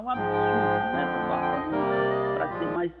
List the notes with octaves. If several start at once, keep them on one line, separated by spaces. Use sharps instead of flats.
G#2 F3 G#3 G5
G5
F2 D3 F3
G#5
G5
D#5
C3 G3 A#3 A#4
D5
D#5
D5
G4
A#2 F3 G#3 F4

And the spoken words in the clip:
um absurdo, né, Tom Barros, para ser mais